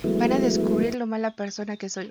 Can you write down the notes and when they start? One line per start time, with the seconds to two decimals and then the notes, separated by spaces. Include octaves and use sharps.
0.04 E3 F#3 G#3 A3 B3 E4